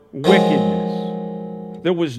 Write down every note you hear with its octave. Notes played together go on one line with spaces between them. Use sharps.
D#3 F3 F#3 G#3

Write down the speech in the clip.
wickedness. There was